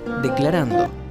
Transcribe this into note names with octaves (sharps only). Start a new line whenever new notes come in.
A#3
C4
F4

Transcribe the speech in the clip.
declarando